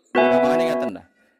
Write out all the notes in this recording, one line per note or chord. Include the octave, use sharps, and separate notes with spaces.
B3 F#4 B4 E5 G#5